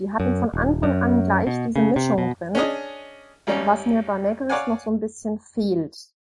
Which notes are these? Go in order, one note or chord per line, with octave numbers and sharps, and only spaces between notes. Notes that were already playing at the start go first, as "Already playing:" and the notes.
F#2
D#1
F#2
B2
C#3
C3
B2
C#4 D4 G#4 D#5
G#1 G3 C#4
C#5 D5 F5 F#5 G#5